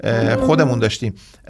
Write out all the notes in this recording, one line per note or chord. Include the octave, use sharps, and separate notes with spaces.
G3
C#4
C5
C4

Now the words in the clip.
خودمون داشتیم